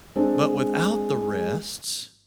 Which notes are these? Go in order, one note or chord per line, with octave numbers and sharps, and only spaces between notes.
G#3 C4 D4 A4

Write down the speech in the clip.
But without the rests,